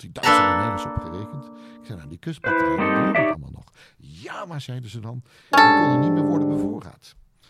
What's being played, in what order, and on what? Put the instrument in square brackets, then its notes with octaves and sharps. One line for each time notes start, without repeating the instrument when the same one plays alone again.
[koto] A#3 D4 A4 B4 A5 A#5
[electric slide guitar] E4 B4 C5
G3 A#3 C4 D#4 G4 A4
D#4 G4 C#5 D5 E5
[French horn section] G#2 G3 D4 [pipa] C#4 A4